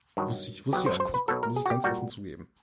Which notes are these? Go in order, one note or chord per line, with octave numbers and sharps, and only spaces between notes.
G2 D#3 F#3
B1 B2 F#3 G4
C5
C5
B4
B1 B2 F#3 A4
A#4
G#4
F#4
G4
A#2 G3 F#4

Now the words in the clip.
wusste ich, wusste ich auch Ach, nicht. guck. Muss ich ganz offen zugeben.